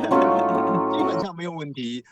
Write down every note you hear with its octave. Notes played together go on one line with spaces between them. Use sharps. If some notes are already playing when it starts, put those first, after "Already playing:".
Already playing: A2 D#4
F#3 A3 C#4 F4
A2
F#3 A3